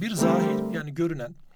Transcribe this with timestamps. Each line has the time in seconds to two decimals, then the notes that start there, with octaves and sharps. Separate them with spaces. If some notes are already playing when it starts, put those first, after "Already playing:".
0.18 D3 G3 A3 C4 G4 A#4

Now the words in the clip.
Bir zahir yani görünen